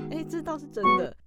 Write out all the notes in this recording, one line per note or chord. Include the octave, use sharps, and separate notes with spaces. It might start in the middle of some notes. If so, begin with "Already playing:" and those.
Already playing: D#3 G#3 B3 F#4
F#3 B3 F#4 B4 C#6